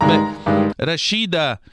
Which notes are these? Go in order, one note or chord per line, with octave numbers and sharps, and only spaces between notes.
G2 D#3 G#3 A#5
G2 D#3 G#3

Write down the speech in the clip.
Beh, Rashida,